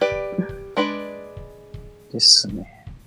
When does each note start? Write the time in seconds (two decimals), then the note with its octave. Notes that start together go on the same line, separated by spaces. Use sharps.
0.01 G4 B4 D5
0.77 G#3 D4 B4 D5 B5